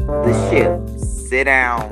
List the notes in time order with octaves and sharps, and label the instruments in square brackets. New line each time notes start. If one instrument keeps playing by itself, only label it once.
[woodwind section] D3
[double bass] A2
[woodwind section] G2
F3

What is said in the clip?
the ship. Sit down.